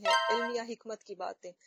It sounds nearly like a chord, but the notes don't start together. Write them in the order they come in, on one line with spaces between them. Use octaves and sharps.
E5 A#5 C6 G6